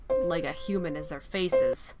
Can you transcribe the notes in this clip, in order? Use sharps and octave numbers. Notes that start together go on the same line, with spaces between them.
C5
C5